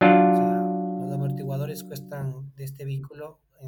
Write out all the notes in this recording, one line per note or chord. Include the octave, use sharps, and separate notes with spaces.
F#3 D4 F4